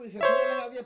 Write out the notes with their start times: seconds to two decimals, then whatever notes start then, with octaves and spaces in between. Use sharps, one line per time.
0.21 C5 C#5 E5